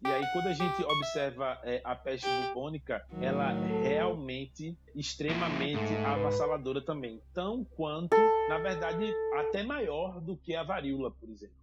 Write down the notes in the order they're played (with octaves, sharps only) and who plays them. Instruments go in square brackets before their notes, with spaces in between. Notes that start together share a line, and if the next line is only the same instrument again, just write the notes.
[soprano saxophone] G4
F#5
G4
C#6
E5
[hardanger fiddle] G4
[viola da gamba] A2 F#3 [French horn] D#3
[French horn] A4
[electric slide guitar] F3 A#3 E4
[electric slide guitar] G#2 [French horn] A3
[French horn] B4
[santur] A4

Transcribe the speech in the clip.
E aí, quando a gente observa é, a peste bubônica, ela realmente extremamente avassaladora também. Tão quanto, na verdade, até maior do que a varíola, por exemplo.